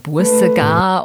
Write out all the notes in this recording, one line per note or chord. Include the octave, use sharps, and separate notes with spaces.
A3 B4
A2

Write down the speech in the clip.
Bussen gegeben